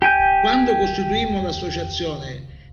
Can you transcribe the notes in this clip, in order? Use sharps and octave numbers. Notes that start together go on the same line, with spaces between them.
G4 G5 G#5 G6